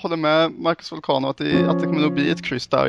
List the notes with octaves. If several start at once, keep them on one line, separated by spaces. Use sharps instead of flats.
F3 C#4